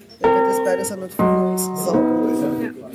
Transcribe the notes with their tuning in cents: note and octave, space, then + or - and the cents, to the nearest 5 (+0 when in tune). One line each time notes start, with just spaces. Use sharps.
C4 +0 A#4 -35
F#3 +0 D#5 +0 C6 +20
B3 +0 D#4 +35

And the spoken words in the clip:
Wenn wir das beides haben, dann fühlen wir uns sauber. Ja.